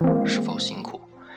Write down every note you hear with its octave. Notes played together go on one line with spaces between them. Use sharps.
E3 G#3 A#3 C4